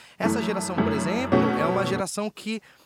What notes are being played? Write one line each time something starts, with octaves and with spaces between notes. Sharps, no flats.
F#2 E3 A3 E4
F#2 E3 A3 E4
B2 A3 C#4 F#4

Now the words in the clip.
Essa geração, por exemplo, é uma geração que.